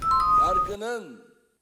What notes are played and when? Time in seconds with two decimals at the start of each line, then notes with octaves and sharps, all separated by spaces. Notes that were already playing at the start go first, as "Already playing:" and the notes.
0.02 E6
0.11 C6
0.20 D#6